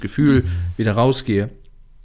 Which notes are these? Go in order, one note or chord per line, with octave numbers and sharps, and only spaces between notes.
B3
A#3
F#2
F2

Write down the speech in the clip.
Gefühl wieder rausgehe